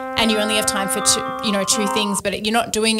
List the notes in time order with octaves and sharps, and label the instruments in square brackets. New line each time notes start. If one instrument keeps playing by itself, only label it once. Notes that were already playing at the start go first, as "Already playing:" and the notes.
Already playing: [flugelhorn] C4
[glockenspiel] F6
D#6
D6
C#6
C6
[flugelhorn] C4 [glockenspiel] C6
[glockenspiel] B5
A#5
B5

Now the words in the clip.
and you only have time for two, you know two things, but you're not doing